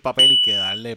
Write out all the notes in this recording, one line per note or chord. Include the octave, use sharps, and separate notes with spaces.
F#7